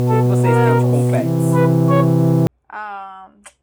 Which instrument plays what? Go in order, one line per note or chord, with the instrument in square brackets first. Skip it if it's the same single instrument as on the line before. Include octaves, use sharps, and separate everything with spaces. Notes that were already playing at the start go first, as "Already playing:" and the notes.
Already playing: [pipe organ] B2
A4
A#4
C3 E3
B4
C#5